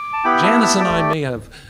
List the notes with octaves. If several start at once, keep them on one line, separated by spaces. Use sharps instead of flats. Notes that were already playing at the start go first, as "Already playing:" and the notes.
Already playing: D6
A5
B3 E4 G4 G5 B5
E5 A5
E5 A5
A3 G4 D5 G5